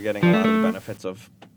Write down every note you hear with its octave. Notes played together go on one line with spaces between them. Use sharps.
F3
A3
A3